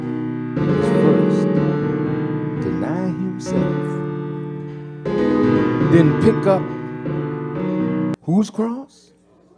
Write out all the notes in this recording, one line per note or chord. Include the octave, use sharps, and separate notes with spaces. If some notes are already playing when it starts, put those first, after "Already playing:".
Already playing: B2 D#3
D3 F3
F3 G#3
F#3 A#3
G#3
D#3 F#3
D3 F3
B2 D#3
B2 D#3
B2 D#3
F#3
D3 F3
F3 G#3
B3 D#4
G#3 B3
B2 D#3
B2 D#3
D3 F3
B2 D#3
D3 F3
D#3 F#3
B2 D#3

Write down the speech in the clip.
he must first deny himself, then pick up whose cross?